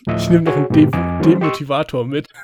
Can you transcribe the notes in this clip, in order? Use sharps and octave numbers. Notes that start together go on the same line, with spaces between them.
D2 A2 F3 D#5 E5
F#4 G#4 C#5
G#2 B2 G4
F2 D#5 G#5 D6
D#3 F#3 G#3 C#4 C5
G4 D#5 C6 C#6 E6